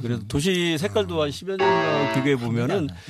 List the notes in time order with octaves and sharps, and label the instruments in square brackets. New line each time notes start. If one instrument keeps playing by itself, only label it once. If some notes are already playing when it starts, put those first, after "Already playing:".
[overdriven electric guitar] E4 C#5 [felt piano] G4 A#5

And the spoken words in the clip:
그래서 도시 색깔도 아. 한 10여 년 전하고 비교해 보면은